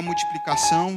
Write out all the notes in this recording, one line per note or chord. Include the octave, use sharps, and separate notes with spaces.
G#5
A5
G#5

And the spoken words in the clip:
multiplicação,